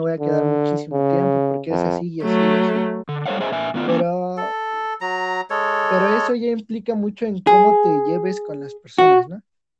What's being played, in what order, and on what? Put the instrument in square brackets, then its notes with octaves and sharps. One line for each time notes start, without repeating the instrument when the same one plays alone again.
[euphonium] D3
C#3
F2
[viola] F#3 A3
[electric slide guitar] D3
G3 A4 C5 C#5 F5 F#5
G#4 C5 D#5 E5 G#5
A#2 E5 G#5
A2 D#3 B3 F4
A#3 C#4
[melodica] A4
F#3 A#5
G#3 A4 C#5
[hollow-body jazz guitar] G#4
F#4